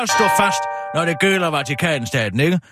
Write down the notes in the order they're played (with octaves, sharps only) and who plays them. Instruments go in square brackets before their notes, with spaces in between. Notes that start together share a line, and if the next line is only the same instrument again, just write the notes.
[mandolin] A#4 B4 [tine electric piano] D5 G5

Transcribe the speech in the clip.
også stå fast, når det gælder Vatikanstaten, ikke?